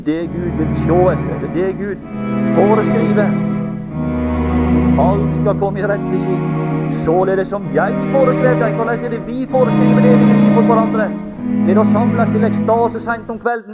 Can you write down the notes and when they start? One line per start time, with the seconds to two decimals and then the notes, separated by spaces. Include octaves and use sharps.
0.17 D#2 C#3 F#3 A3
2.02 C3 E3 G#3 B3 E4
3.88 D#2 D#3 F#3 B3
5.75 D#3 F#3 A#3 C#4
7.61 D#3 G3 B3 D#4
9.47 D3 F3 G#3 C4 D#4
11.33 A2 E3 G#3 B3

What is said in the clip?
er det Gud vil se etter. Det er det Gud foreskriver. Alt skal komme i rette skikk, Således som jeg foreskrev deg. Hvordan er det vi foreskriver det evige liv for hverandre? Er det å samles til ekstase seint om kvelden